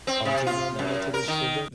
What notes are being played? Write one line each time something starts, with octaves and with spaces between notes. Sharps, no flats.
C4
C3
F4
F#2
A#4
D#3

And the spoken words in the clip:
antrenörlerle tanıştırdı